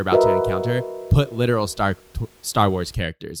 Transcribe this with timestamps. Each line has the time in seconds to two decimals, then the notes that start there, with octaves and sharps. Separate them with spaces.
0.12 F#4 A#4 B4 D#5 E5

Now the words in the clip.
about to encounter? Put literal Star Star Wars characters